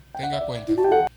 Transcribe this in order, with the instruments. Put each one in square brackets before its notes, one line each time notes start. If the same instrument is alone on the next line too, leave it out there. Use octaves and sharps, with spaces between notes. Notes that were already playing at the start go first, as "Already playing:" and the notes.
[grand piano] G5
F#5
E5
D5
[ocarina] E4
[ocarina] F#4 [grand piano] A5
[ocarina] G4 [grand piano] G5
[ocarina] A4 [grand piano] F#5